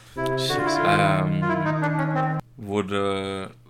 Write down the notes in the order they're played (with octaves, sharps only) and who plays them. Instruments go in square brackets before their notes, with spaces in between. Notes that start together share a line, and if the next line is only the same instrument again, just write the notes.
[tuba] C3 [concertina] E4
[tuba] D3 [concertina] F#4
[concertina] F4
E4
F4
[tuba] D#3
[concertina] F4
[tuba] D#3 [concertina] E4
[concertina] D#4
D4
C#4
C4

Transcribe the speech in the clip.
Scheiße. Ähm, wurde,